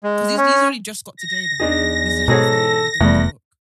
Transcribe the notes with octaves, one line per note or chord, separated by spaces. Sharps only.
G#3
C#4
A#6
E2 D4 D#4 G#4
G#2 B2 G#4 A4 C#5
F1 E2 G3 A3 B3